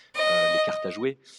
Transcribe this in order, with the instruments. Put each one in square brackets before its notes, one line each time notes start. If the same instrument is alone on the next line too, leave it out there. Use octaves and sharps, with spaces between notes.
[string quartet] D#5